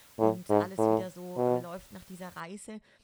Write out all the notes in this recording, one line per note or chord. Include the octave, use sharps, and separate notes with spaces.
A2
G#2
A2
B2